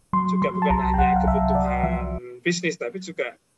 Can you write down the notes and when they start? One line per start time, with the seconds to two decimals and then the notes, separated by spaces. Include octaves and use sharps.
0.13 F#3 C6
0.42 F#3 C6
0.62 A5
0.70 C2 A#5
0.94 G5
0.98 C2 F#5
1.16 F5
1.26 C2 E5
1.55 C2 D5
1.83 F3 E5